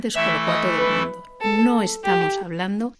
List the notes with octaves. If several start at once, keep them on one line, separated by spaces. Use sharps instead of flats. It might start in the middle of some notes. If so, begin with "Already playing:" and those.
E3 A3 E4 A4 E5
D#5
B4
A4
G4